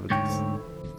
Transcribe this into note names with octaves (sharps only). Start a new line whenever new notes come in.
D2 G#2 C#5 G5